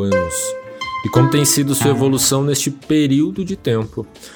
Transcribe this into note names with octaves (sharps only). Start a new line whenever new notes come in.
C5
C6
E4
A#2